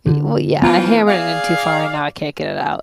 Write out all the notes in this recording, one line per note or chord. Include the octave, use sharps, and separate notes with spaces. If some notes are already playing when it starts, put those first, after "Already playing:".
D3
E3 F3 B3 F4
G#4 D5 F5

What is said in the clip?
Well, yeah, I hammered it in too far and now I can't get it out.